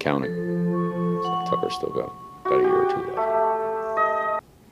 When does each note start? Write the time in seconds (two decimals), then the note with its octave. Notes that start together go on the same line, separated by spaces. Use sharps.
0.23 F3 A4
0.73 C#6
1.25 F#5
2.45 F#4
2.64 G4
3.17 A3
3.97 D#5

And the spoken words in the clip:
counting. So Tucker's still got, got a year or two left.